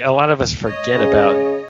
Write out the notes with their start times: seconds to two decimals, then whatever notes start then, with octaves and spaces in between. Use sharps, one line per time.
0.64 C#5 D#5
0.95 C#3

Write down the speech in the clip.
a lot of us forget about